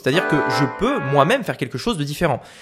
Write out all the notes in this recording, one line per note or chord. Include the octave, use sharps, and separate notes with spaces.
A3 B3 D4 G4 B4
C4
C#4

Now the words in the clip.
C'est-à-dire que je peux moi-même faire quelque chose de différent.